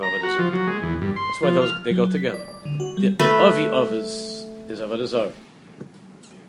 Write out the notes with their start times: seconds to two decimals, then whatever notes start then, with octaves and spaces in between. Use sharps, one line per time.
0.03 A#5
0.23 F#4
0.39 F3
0.53 F#3
0.67 G#3
0.82 E2
1.01 G2
1.16 C6
1.43 F3
1.62 F6
1.91 F#3
2.17 B6
2.34 D5
2.48 D5
2.65 D3
2.80 F#4
2.97 G3
3.19 A3 B4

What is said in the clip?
Avodah Zarah. That's why those they go together. The Avi Avos is Avodah Zarah.